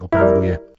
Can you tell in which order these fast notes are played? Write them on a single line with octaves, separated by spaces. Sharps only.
E4 A#4 G3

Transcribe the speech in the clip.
opravdu je.